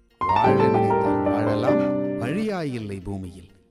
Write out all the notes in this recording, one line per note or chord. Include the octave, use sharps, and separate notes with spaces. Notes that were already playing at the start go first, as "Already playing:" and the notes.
C6
A#5
A5
A2 G3 C4 G4 G5
A4 A5
G4 G5
A#4 A#5
D4 D5
D4 D5
C5
C3 G3 D4 D5